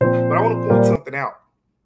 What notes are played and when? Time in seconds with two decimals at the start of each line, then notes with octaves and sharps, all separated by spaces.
0.01 A#2 F3 C4 C5
0.70 A#2 G3 A#3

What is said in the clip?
But I want to point something out